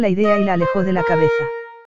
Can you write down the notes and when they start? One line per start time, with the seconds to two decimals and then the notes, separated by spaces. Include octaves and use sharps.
0.24 D#5
0.61 C5
0.98 A#4